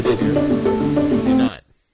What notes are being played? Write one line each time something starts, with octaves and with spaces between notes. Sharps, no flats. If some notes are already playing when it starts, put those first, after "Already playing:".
A4
D3
D4
A3
A4
D3
D4
A3
C4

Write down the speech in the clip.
didn't. You did not.